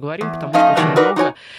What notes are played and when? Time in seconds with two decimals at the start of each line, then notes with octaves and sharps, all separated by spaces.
0.21 E2
0.53 F3 A3 C#4 D#4 D#5 F5
0.77 B2 D#3 E3 F#3 G3 A3
0.96 D#4 F#4 A#4 B4 D5
1.16 D#4 F#4 C#5 G#5